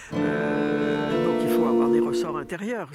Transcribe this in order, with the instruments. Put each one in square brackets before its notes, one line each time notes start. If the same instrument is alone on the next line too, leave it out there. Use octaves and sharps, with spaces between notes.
[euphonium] D3 [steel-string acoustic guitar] E3 F3 D4 [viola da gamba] A3
[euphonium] A#3 [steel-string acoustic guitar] D4 B4 E5 [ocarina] F4